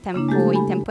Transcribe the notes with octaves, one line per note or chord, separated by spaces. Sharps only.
C#3 A#3 D4 E4
G#3 A3 G4 A4
G#5 B5